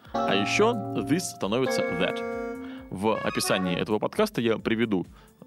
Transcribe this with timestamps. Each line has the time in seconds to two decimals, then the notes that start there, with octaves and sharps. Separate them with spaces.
0.14 A#2 C#4 G4 F5 E6
1.66 A#3 C4 C5 G#6 C#7
3.14 C#5
3.28 D#6
3.44 F#4
3.60 C#4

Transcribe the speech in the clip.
а еще this становится that. В описании этого подкаста я приведу